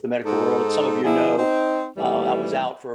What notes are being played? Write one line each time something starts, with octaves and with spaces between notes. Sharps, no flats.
G#2 D#4 A4
D3 F3 E4 G#4
C4 D#4
D#2 E3 G3 A3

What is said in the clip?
the medical world. And some of you know uh, I was out for